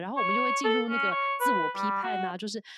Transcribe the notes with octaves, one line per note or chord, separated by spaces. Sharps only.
C#5
A4
C#4
C#5
B4
G3
F#4